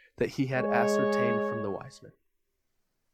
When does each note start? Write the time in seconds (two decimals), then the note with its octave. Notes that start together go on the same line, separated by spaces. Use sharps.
0.55 G#3 C#5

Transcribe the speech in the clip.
that he had ascertained from the wise men.